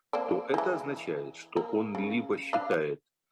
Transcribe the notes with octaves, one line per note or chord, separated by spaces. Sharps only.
A#3 C4 D5
E3 G#3
A#3
C#3
D4 F5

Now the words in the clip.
то это означает, что он либо считает,